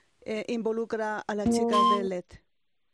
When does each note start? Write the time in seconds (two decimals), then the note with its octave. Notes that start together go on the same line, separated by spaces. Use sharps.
1.46 A#3
1.73 C6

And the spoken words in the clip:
eh, involucra a las chicas del LED?